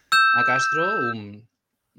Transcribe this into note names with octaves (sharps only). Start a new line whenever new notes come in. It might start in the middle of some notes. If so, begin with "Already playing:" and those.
E6 G6 E7